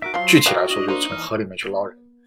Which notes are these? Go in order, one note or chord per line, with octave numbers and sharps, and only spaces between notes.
F#4 A#4 E5 D6
F3 F#3 F4 C6
F#4 A#4 B4 D5 D#5 F5 G5
D4 D#5
A#3 D#4 C5
E3 F6